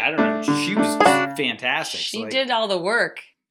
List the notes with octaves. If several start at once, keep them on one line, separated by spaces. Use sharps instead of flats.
A3 D4
D3
A3 D4
G#4
C#3 D4 F#4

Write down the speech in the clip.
I don't know. She was just fantastic. she Like, did all the work.